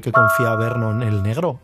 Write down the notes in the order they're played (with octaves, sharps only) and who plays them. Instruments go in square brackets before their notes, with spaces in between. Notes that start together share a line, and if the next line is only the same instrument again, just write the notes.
[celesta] E5 C#6 E6 F6